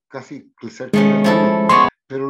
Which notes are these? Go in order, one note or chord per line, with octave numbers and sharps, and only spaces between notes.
D#3 G#3 A3 C#4
F3 E4 A4
G#3 B3 C6 C#6